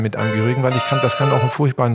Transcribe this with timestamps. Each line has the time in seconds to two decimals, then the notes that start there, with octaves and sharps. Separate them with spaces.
0.17 A4 C5 F#6 C#7
0.71 D5 D#5 F5 A#5 D#6 E6 F#6
1.20 A4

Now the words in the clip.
mit Angehörigen, weil ich kann, das kann auch einen furchtbaren